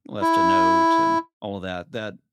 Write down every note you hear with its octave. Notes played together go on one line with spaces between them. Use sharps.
E4